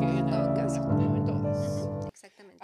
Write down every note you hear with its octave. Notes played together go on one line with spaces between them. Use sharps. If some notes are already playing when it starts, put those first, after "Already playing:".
Already playing: D2 C#3 E3 F5
E5
D5
E5
A1 G2 D3
D5